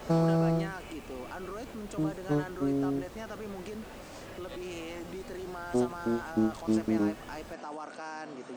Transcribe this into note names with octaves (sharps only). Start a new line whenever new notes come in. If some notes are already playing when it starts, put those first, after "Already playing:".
E3
D#3
D3
C#3
B2
A#2
A2
A2
A2
G#2